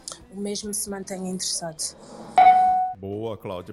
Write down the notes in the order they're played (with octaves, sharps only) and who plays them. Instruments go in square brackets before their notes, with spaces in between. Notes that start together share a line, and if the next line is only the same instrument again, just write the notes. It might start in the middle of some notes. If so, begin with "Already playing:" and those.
[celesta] F#5